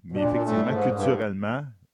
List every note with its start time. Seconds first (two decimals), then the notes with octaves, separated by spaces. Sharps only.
0.12 B2
0.17 A#2 D4
0.32 A#2
0.43 A2
0.69 G#2
0.95 G2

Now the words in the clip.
Mais effectivement, culturellement,